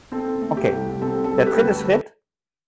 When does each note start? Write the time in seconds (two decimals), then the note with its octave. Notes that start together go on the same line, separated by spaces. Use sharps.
0.12 C4 A4
0.42 A3
0.57 G4
0.72 C2
1.02 C4 A4
1.24 A4
1.32 G3
1.46 G4 B4
1.62 D2
1.69 A4